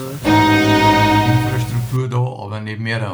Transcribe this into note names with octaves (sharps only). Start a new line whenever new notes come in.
A1 G#2 D#4 F#5